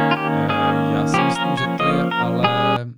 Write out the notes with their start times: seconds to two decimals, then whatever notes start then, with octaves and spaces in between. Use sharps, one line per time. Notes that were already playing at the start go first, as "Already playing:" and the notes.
Already playing: D#3 A#3 C#4
0.11 F4
0.17 G4
0.49 D#3 A#3 C#4 G#4
1.14 F3 A#3 C#4 G4
1.36 A#4
1.57 C#5
1.79 F3 A#3 C#4 D#5
2.11 A#4
2.43 G3 C#4 G#4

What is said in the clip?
E, já si myslím, že to je ale